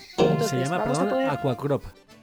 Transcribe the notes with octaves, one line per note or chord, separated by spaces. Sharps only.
C3 D#3 F#3 F4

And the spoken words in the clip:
Entonces, se llama, vamos Aquacrop.